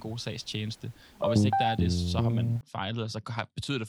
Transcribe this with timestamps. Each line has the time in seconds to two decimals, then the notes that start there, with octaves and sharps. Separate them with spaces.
1.22 D5
1.36 G#2
1.53 G5
1.79 F2
2.19 A#2